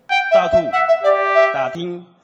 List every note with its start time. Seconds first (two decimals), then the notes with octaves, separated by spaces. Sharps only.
0.10 F#5 G5
0.31 E5
0.52 E5
0.73 E5 F#5
0.88 E5
1.03 G4 D5
1.35 E5